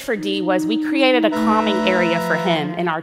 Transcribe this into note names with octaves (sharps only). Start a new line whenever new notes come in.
D#4
A3 B4 E5 A#5
F3